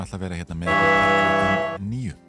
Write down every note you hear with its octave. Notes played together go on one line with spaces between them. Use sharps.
G2 E3 C#5 E5